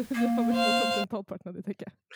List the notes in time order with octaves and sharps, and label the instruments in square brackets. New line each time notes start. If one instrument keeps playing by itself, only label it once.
[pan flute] A#3
[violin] C5 F5